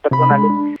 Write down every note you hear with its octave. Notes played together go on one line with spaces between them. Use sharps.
C3 B5
G#3
D4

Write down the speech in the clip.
personales